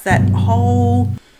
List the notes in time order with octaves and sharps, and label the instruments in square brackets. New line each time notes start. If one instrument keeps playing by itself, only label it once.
[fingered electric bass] G2 B2 F#3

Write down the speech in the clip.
that whole